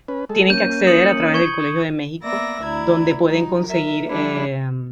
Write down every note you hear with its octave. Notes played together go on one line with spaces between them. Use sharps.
C#4 B4
G#3 A4
A#3 C#4 G6 D#7
D#6 C#7 F#7
C#6 G#6
A#3 B3 D5 E5 D6 A#6
D2 E4 D5 A#5 G#6
F#3 D#4
A#4 E5
F3 G3 D4 E4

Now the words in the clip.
tienen que acceder a través del Colegio de México, donde pueden conseguir, eh,